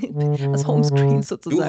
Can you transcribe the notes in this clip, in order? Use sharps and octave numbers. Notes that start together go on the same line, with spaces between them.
D3
C#3
D3
C#3